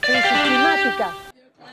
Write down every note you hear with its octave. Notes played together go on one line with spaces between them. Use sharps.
D5
F5
G4
D4
G4